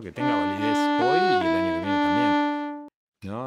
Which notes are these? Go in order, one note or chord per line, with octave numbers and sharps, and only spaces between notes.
D4
D4
F#4
E4
D4